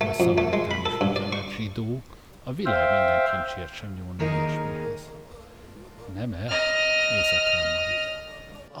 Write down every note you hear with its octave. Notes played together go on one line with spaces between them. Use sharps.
A3
F2
A3
G#3
B5
A4
G2
D5
C#6
C5 E5 F5 G5
D#2 D#3 G#4 A#4 D#5
D#5 F6